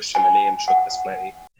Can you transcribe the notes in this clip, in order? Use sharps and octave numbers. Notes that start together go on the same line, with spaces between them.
G#5
F#5